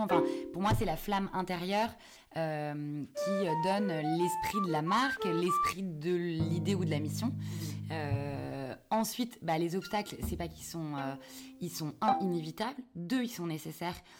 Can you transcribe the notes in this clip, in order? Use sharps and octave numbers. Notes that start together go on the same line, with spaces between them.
C#4 D#4 F4 G4 C5
D5
A#5
B4
F#5
A5
D6
A#4
C#6
G6
A4
D6
G#2 D#3
F6
G#1 D#2
C4
B3 E4 G5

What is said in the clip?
Enfin, pour moi, c'est la flamme intérieure euh, qui donne l'esprit de la marque, l'esprit de l'idée ou de la mission. Euh, ensuite, bah, les obstacles, c'est pas qu'ils sont, euh, ils sont un inévitables, deux ils sont nécessaires